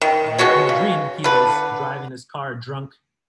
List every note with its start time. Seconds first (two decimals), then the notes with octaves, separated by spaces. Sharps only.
0.01 D#3
0.38 B2 G#3 F#4 C#5
0.69 C#3
1.24 D3 B4